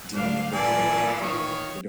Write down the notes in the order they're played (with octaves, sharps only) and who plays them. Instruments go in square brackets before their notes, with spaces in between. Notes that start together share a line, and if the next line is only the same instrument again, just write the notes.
[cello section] D2 A2 F5 [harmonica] D4
[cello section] A#2 E3 [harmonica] A4 D5 G#5
[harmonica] D#3 C#5